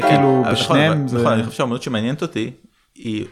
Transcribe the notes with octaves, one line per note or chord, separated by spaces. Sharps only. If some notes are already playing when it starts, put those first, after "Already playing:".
G3 A3 D#4 G4 C#5 F5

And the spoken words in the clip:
כן. כאילו כן. בשניהם נכון, זה נכון, אני חושב שהאמנות שמעניינת אותי היא